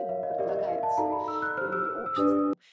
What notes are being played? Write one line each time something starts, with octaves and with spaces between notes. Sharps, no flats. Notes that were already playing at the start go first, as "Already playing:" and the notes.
Already playing: F#4 A#4 C#5 F5
E5
D#5
G4 A#4 D5 E5
D#5
E5
F5
A5
D#4 F#4 A4 D5 A#5
B5
E6
F#6
G4 C5 F6
E6
E6
D4 G4 B4 D5 D#6